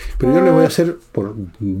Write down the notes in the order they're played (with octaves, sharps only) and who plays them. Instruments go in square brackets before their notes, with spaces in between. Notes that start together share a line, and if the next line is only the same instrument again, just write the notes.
[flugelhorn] C4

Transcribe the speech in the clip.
Pero yo les voy a hacer por